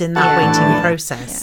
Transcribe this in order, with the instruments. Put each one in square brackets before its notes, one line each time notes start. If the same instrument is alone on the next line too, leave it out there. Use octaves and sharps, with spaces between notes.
[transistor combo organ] F#4 A4 F#5 [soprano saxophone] A5
[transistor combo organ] A2 E3 D4